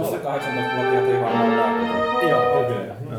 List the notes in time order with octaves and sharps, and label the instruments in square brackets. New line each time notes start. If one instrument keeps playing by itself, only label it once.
[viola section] A4 G5
[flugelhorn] G4
[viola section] A#3 A4 [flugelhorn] A#4
[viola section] D#5
[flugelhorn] B3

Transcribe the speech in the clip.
No se 18-vuotiaat ei varmaan näe koko... Joo. Okei, okay.